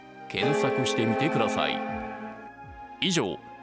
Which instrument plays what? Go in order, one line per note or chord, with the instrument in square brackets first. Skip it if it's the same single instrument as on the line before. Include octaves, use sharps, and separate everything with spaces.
[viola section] A3 [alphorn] C4 [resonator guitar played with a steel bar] G#4 D5 [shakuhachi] G5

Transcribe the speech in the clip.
検索してみてください。以上